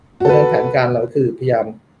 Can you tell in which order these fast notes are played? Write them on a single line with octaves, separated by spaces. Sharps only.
F#4 A4 B4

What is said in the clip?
เพราะฉะนั้นแผนการเราคือพยายาม